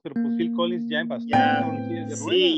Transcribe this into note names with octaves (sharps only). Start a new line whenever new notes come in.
A#3
A2 B3 C4 G5